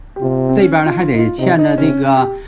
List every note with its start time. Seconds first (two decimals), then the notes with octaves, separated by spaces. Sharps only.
0.16 G4
0.22 C3 F4
0.49 C4
0.60 C#4
0.73 D#4
0.86 F4
0.99 F4
1.14 D#4
1.19 F4
1.38 C3 D#4
1.59 D#4
1.78 C3 C#4
2.17 G4